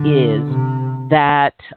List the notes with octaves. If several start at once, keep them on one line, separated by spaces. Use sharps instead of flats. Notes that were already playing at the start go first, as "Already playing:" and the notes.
Already playing: D3
C3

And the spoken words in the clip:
is that